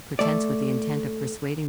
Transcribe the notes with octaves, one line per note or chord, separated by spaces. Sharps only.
A3 D5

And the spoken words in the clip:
pretense with the intent of persuading